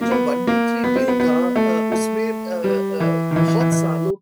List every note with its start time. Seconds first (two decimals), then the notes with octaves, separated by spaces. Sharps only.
0.01 A#3
0.11 B3
0.47 A#3
0.84 B3
0.96 C4
1.08 B3
1.20 B3
1.56 A3
1.92 A3
2.64 G3
3.00 E3
3.31 D#3
3.36 E3
3.48 E3
3.60 E3
3.72 E3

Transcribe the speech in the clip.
जो वन टू थ्री डील था उसमें बहुत सालों